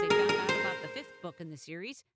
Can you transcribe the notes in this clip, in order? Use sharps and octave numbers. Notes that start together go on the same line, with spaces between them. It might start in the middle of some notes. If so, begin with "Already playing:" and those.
Already playing: G#4
A#4
A#4
C5